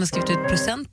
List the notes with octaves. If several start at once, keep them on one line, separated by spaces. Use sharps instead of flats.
D#3 G3 C4 C5
C5
D#3 G3 C4 C#5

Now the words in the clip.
har skrivit ut present